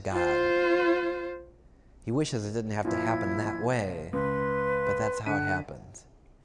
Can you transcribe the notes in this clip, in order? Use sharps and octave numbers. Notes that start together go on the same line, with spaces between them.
F4 C5
A#2 F3 E4 G#6
C#2 B4 C6
D3 F#5 F#6 B6 D#7